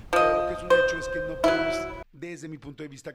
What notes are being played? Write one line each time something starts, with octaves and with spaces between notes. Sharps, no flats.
F3 D#5
C5
F#3 E4